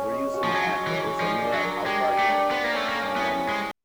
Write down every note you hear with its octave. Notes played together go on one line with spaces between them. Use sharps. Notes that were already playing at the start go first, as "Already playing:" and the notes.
Already playing: C#4
G#3
F#4
F3
F#3 C#4
G#3
E3
G#3
F3 D5
D4
F#3
A#4
G#3 G4
D5
A3
D4
B3 C5
A#3
A3 C#4
A#3
A4
B3 E4
C5
G#3